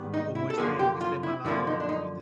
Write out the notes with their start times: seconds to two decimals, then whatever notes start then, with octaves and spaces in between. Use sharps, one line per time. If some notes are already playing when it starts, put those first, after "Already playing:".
Already playing: G#2 D#3 G3 B3
0.14 D#4
0.35 E4
0.50 A4
0.57 F#2 D3 F3 A#3 G#4
0.79 G4
1.01 F4
1.23 E4
1.45 F#2 D3 F3 A#3 E4
1.67 D#4
1.80 D4
1.89 D#4